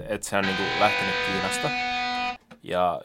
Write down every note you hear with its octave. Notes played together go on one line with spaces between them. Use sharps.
B3 G5